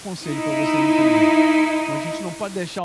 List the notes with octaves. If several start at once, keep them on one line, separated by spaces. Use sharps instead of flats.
D#4 E4